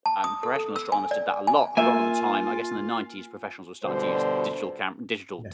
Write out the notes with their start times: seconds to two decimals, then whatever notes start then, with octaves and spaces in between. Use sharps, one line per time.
0.06 A5
0.24 D#6
0.43 A4
0.56 A4
0.76 E6
0.92 G#5
1.11 D5
1.47 G#5
1.77 A#3 F4 E5 G#5
3.84 D2 B2 D3 G3 C5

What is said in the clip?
Um, professional astronomers did that a lot. A lot of the time, I guess in the '90s, professionals were starting to use digital cam- digital yes.